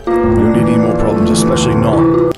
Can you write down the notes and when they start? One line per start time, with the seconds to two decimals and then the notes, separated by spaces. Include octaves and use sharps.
0.07 A#3 F4
0.23 A2
0.38 D4
0.54 E3
0.70 D4
0.84 A#2
1.00 A4
1.15 A3
1.32 E3
1.47 D2
1.62 D2
1.77 C3
1.93 E3 E4
2.14 F4